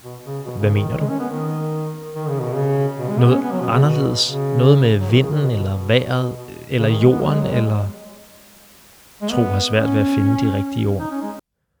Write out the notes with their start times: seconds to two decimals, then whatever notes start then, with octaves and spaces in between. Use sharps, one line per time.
0.03 B2
0.25 C#3
0.45 B2
0.59 C#3
0.74 D#3
0.88 D#3
0.99 G#3
1.09 C#4
1.19 B3
1.30 D#3
2.14 D#3
2.28 C#3
2.41 B2
2.55 C#3
2.99 B2
3.10 G#3
3.19 B3
3.30 C#4
3.41 B3
3.52 F#3
3.61 B2
3.72 C#3
3.83 B2
4.25 C#3
5.00 F#3
5.10 D#3
5.21 C#3
5.31 D#3
5.42 B2
5.52 B2
6.78 C#3
6.88 D#3
6.99 G#3
7.10 B3
7.21 F#3
7.31 G#3
7.42 F#3
7.52 G#3
9.22 G#3
9.31 B3
9.73 C#4
11.00 D#4
11.11 C#4
11.22 G#3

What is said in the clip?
Hvad mener du? Noget anderledes. Noget med vinden, eller vejret, eller jorden, eller... Tro har svært ved at finde de rigtige ord.